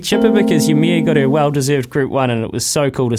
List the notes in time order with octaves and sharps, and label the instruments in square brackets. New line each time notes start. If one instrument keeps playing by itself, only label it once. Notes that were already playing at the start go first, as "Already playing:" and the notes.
[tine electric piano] A3 C4 A#4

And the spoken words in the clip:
chipper because your mare got a well-deserved Group 1 and it was so cool to